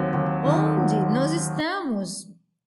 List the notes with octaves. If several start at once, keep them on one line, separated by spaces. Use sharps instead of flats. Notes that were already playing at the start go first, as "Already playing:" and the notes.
Already playing: D#2 F#3 C4
D#2
D#3
F#3